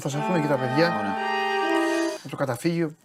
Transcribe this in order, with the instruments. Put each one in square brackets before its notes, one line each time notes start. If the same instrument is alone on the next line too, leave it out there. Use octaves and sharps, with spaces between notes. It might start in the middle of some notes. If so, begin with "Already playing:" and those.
[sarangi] A3 [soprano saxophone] G4
[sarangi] A3 [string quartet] D#5 [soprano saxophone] G5
[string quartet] G4 G#4 A#5
[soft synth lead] E4 [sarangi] D#5